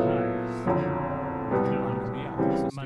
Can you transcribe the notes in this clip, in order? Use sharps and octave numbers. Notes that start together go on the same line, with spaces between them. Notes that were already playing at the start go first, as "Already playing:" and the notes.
Already playing: A#2 F#3 B3 E4 A4
F#1 F2 D3 F#3
C2 B2 G3 B3
C#3 E3 G3 C4